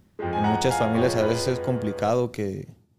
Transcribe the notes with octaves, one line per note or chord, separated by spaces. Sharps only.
F2 F3 G#3
G#5
F#5 A#5
F5 G#5
F2 F3 G#3 C#5
B4